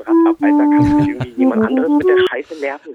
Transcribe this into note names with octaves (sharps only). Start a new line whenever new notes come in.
E4
D4
C4
A3
C4
D4
F#4